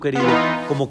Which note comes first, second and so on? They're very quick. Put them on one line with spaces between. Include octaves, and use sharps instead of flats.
B3 F4 E3 D#4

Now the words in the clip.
querido? Como